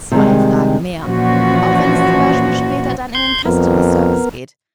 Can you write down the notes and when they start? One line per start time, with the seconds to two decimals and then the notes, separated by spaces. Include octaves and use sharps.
0.12 C3 D#3 G3 G#3
1.03 A#2 E3 F3 C#4 F#4
3.15 C6 G6 G#6
3.46 F2 B3 A#4